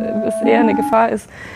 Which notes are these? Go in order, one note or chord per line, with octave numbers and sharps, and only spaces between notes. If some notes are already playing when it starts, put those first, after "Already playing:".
Already playing: A3
C#4
D4
C#4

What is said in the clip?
es eher eine Gefahr ist.